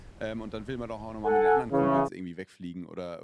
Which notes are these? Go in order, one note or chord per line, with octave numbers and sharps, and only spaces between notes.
A4 F#5 G#5
C#3 E3